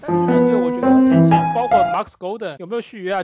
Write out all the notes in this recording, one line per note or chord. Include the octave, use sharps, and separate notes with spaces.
F3
B3
C4
E3
G#5
F5